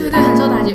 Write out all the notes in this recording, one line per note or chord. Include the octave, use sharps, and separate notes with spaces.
A#2 G#3 C#4 F4 B5